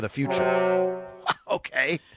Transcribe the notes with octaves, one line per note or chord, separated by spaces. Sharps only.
C3 F#3